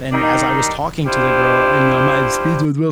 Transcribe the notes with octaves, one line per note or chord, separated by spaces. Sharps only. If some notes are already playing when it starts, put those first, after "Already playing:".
D#3 G3 D4 D#4
D4 E4 F4 G4 C5